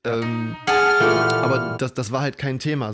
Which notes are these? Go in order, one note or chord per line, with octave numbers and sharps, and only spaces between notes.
D#4
G#4 F#5 A5 F6
A#2 E3 A3 G4